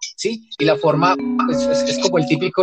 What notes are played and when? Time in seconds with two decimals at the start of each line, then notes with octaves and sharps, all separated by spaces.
0.60 G#4
0.92 C#4
1.19 B3
1.52 C#5
2.17 F#5